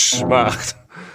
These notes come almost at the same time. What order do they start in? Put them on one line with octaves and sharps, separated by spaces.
B2 G#2 F2